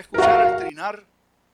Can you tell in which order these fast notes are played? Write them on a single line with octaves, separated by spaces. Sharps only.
A#4 F#4 F5